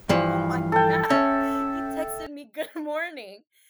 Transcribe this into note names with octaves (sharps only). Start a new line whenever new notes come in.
G2 E3 F3
A4 G5
C#4 E5